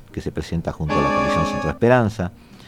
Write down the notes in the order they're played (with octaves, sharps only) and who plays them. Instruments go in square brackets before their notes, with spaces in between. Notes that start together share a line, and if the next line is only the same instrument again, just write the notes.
[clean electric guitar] G#3 D4 [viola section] C4 D5 [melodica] C#5 G#5 [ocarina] C#6